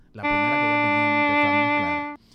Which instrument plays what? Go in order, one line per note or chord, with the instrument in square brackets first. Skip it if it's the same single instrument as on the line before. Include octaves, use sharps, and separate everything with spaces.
[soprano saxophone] D4